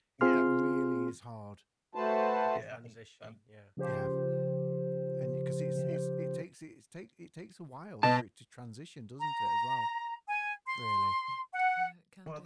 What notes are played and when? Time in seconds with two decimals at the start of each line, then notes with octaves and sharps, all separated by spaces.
0.21 C4 F4 G#4 C6 F6
1.95 A3 F#4 B4 C5 A5
3.77 C#3 F3 G4 C5
8.03 B2 A5
9.19 A#5
10.28 G#5
10.67 C6
11.52 F#5